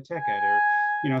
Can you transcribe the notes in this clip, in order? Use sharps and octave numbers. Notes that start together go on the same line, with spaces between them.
G#5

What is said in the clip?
ticket, or you know,